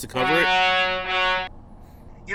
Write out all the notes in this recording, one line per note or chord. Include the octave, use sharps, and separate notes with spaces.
F#3
F#3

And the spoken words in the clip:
to cover it? You